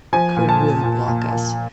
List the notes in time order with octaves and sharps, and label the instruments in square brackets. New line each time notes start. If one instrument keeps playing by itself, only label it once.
[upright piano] F3 G#5
A#2
A5
A#2
A#2
A#2
A#2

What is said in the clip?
could really block us.